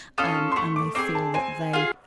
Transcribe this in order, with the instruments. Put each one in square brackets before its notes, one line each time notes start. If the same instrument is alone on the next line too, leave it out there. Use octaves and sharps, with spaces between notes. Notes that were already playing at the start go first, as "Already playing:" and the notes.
[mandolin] C#4 F4 A4 [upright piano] D#6
[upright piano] C6
[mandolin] A3 [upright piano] C#6
[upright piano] D6
[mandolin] C4 D#4 G#4 [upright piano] D6
[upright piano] A5
[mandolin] C4 [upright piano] G#5
[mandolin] F4 G#4